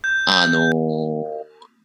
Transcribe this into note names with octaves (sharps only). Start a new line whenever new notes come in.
G6
G6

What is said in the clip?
あの